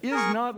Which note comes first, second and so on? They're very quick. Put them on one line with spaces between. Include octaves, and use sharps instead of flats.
A#4 G#4 C#6